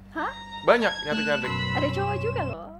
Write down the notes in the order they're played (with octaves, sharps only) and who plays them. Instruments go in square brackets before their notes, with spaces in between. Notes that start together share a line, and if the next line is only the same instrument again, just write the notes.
[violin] A#5
[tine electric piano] A5 [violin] G#6
[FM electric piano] A3 [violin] F#6 E7
[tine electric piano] F#2 B2 [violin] B5 E6 [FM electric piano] C6
[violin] C#4 E7